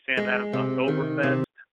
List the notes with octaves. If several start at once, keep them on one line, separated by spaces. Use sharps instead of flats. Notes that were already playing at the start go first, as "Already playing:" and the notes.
G#3
C3
D#3
C3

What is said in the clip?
Sam Adams Oktoberfest